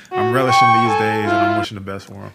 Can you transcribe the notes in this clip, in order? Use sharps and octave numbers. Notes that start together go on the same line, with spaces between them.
F#4
G5 C#6
A4 G#5
E4 F4